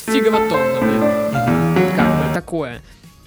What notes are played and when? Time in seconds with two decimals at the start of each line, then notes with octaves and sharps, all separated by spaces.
0.08 A3
0.33 A4
0.54 C5
0.81 A2
1.01 D4
1.34 F5
1.47 E2
1.76 F#3
1.99 D#2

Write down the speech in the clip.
фигово тонна, блин Мгм. как бы такое.